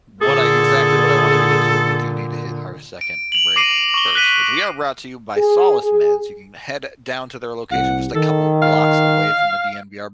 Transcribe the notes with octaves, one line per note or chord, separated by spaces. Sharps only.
A#2 D3 G#4 A4
D7
F7 F#7
D6 A#6 C7 D7 D#7
C#6 G7
F#6 B6 D#7
G#4
G#4
C2 F#5
D#3 A4
F5